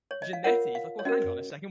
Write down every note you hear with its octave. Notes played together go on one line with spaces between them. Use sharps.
C#5
D#5
F5
F4 A#4 C#5 F#5
F5
C#5
C#4 F#4 A#4 D#5